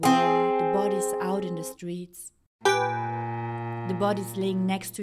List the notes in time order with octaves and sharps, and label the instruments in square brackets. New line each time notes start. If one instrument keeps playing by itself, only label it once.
[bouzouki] C4 G#4
[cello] A#2 [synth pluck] G4 [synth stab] B4 G5 [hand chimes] G#5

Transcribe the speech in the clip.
war, the bodies out in the streets, the bodies laying next to